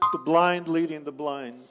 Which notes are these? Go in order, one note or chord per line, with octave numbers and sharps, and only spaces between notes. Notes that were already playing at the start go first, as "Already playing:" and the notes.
C6 D#6